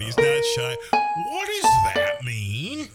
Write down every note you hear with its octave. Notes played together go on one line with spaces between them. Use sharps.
A#4
G#5
A5
D5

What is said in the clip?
He's not shy. What does that mean?